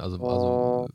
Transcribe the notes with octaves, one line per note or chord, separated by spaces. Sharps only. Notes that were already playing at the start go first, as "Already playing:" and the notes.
B2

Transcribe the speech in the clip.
Also, also